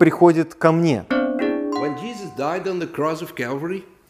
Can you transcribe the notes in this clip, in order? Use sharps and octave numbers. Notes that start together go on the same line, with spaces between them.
B3 C4 D4 C5 D5
D4 E4 G#4 D5
F#5 C6